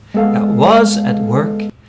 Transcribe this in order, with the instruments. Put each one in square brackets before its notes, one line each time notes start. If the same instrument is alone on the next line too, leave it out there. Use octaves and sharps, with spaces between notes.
[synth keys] G#3 B3 A4 F5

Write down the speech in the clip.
that was at work